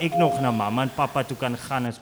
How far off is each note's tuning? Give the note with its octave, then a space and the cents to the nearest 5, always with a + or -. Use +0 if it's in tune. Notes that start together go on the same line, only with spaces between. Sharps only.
G#4 -20 F5 -15